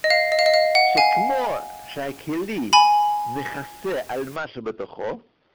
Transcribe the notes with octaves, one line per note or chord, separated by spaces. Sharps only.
D#5
F5
D#5
F5
D#5
F5
F#5
F5 G#5
G#5 B5